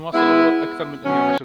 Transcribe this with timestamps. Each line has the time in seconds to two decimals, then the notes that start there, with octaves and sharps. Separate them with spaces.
0.13 G#3 B3 E4
1.04 B2 F#3 C#4